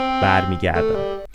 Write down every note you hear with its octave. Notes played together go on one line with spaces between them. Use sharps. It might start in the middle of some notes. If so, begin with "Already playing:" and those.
Already playing: C4
A3
G3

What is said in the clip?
برمیگردن.